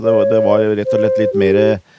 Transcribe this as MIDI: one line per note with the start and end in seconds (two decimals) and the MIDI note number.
0.03 0.61 73
0.85 1.29 72
1.32 1.70 67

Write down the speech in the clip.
Det var, det var, rett og slett litt mer,